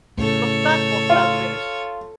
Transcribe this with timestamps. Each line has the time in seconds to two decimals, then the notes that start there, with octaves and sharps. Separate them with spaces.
0.18 A2 C#3 A4 C#5
1.10 F4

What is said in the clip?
los tacos tal vez,